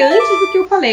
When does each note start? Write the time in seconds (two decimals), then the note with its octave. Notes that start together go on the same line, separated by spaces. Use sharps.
0.01 A5
0.11 E5
0.20 D6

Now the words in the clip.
antes do que eu falei.